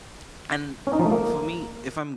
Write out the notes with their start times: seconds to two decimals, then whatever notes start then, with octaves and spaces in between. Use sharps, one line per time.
0.87 C#4
0.93 D#4
0.99 F3
1.05 A3
1.12 A#3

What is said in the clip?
and for me if i'm